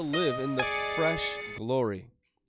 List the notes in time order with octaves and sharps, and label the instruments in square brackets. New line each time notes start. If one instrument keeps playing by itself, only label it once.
[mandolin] D#5
[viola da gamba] G#4 [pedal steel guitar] D5 G#5 [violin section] A6 C#7